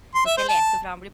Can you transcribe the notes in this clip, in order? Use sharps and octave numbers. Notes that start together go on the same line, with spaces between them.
C6
E5
C5
A5